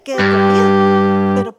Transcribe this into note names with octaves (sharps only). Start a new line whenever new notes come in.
G2 G4